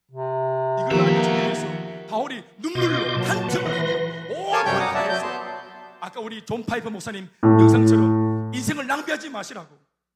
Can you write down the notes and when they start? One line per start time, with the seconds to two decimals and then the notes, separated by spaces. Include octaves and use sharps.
0.11 C3
0.91 D#3 F3 A#3 B3 F#4 G4 A#4 E5
2.75 B2 F4 D#5 C6 D6 G6
3.16 A#2 F#3 A5
3.48 B4 F#5
3.65 E3 B4 C6 A#6
4.53 A4 A#4 C#5 F5 G#5 A5
4.66 F#2 C3 G3 C#5 G5 G6
4.80 F#5 A#5 D6 D#6
4.94 F#3 D5 E5 A5
5.09 F#3 G6
5.23 B3 A5 C6
7.43 A2